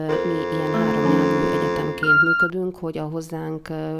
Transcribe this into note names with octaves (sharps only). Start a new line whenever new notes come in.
F2 A#4 C5
A3
F3 C#4 D#4
F6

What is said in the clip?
mi ilyen három nyelvű egyetemként működünk, hogy a hozzánk